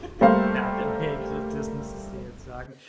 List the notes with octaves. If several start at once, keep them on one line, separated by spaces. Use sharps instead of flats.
G3 A3 A#3 C5 F5